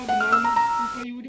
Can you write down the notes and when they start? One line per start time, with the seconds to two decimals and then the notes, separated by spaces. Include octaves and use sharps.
0.09 F#5
0.20 F6
0.32 E6
0.44 A#5
0.56 A#5